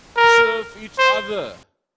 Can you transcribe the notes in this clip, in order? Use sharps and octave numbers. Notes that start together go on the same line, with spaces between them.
A#4
C5